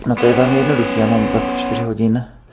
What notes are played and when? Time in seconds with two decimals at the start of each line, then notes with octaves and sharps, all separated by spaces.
0.18 B3 C#4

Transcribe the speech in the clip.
No to je velmi jednoduché. Já mám 24 hodin